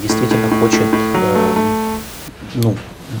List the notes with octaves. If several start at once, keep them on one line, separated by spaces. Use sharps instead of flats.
A2
A2
A2
A2
A2
F#3
A3
A3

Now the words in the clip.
действительно хочет эм, ну,